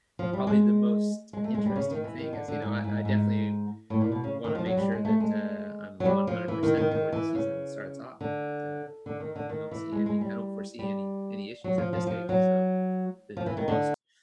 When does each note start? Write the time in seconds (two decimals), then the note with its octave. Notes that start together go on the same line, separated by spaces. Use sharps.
0.19 F3
0.33 G3
0.47 G#3
1.33 G#3
1.44 A3
1.54 G#3
1.66 G3
1.76 C#3
1.91 D#3
2.04 E3
2.18 D#3
2.33 D3
2.48 D3
2.62 G#2
2.84 G#2
3.05 G#2
3.90 A2
4.01 A#2
4.12 B2
4.24 C#3
4.44 D#3
4.55 F3
4.66 F#3
4.77 G3
4.92 G#3
5.05 A3
5.20 G#3
6.00 F#3
6.05 G3
6.27 F3
6.48 E3
6.63 D#3
6.77 D#3
6.91 D#3
7.12 E3
7.35 C#3
8.21 D3
9.06 D3
9.20 D#3
9.36 D3
9.49 D#3
9.71 E3
9.92 G#3
10.06 G#3
10.21 G3
10.79 G3
11.64 F#3
11.78 F3
11.93 F3
12.07 F3
12.29 F#3
13.37 F3
13.46 E3
13.57 D#3
13.68 D3